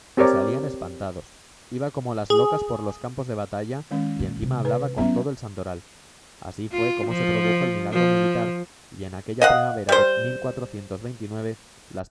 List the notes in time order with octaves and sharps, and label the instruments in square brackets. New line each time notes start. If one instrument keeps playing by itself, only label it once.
[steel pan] C4 G4 A#4 C#5 D5
[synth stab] G#4
[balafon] D#3 G#3 C#4
[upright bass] A#2
C3
[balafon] B4
[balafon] F#3 B3 E5 [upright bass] C#4 E4
[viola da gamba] F4
F3
F3
[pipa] D#5 F5 F#5
G3 C5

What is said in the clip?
que salían espantados. Iba como las locas por los campos de batalla y encima hablaba con todo el santoral. Así fue como se produjo el milagro militar y en aquella primavera de 1429 las